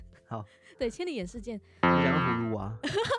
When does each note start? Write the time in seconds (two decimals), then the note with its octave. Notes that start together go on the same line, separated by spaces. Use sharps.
1.83 F2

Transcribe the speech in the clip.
好，对千里眼事件，我想到葫芦娃。